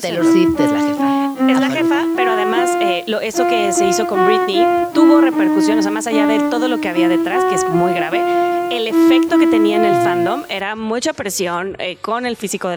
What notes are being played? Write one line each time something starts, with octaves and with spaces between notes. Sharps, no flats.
E4
D4
C#4
C4
E4
F#4
F4
F4
F4
F#4
F4
E4
D#4
D4
D#4
E4
F#4
F4
F4
E4
E4
F4